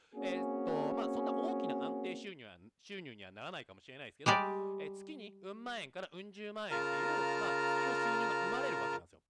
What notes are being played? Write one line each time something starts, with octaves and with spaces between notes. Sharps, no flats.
A#3 C4 C#4 F#4 G#4
G3 G#3 G4 D5
C#3 F4 A#4 A5 A#5 F6